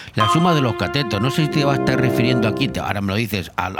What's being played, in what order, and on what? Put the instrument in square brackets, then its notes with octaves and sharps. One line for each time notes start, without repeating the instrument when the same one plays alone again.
[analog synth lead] F4 [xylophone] C6 D#6
[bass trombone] C2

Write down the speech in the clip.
La suma de los catetos. No sé si te vas a estar refiriendo aquí, te- ahora me lo dices, al,